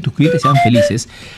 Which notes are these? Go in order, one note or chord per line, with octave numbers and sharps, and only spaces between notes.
B4
D6
F5
D5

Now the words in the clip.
tus clientes sean felices,